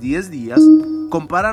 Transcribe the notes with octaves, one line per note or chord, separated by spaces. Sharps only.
D#4